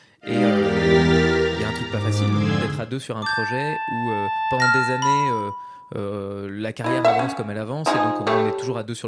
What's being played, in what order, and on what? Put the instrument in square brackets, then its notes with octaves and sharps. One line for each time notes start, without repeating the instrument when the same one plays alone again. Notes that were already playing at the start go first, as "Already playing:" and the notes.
[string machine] G#3 D#4 G4 D5 D#5 F5
E2 G4 A#4 F6 A6 B6
A#5
G#2 D6
F2 D3 G#4 C6 E6 G#6
[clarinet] A5 [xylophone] D6 G6
[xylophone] F6 A#6
B5
[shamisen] E4 D#5
E5 F#5
C#4
F3 D#4 G#4
G3 A3 C#5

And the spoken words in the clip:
et euh, il y a un truc pas facile d'être à deux sur un projet où euh, pendant des années euh, la carrière avance comme elle avance et donc on est toujours à deux sur